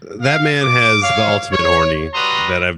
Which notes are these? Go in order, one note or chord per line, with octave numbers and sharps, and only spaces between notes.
F5
D6
C#5 F5
C#5
G3 F#4 B4 A#5 C6 D#6